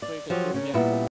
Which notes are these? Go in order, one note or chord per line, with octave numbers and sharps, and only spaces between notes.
D5
F3 F#3 G4
C#3 C#4 A#4
A#2 G3 B3 E4